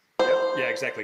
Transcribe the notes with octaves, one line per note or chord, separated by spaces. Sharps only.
C5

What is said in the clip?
Yep. Yeah, exactly.